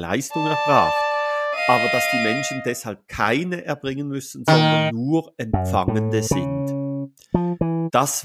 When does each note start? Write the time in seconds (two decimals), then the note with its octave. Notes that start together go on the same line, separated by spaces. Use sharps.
0.32 D5 A5
1.55 D#5 F5 D#7
4.48 D#3
5.53 F#2
5.88 A2
6.31 C#3
7.34 F3
7.61 E3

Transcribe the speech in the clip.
Leistung erbracht aber dass die Menschen deshalb keine erbringen müssen, sondern nur Empfangende sind. Das